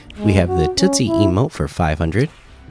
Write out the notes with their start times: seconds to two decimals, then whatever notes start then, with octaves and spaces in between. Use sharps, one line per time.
0.18 G#3
0.48 F#4
0.78 C#4
1.08 E4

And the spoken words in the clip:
We have the Tootsie emote for 500,